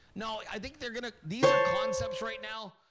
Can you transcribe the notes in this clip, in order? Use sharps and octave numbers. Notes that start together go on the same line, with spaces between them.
C5 C#5 A5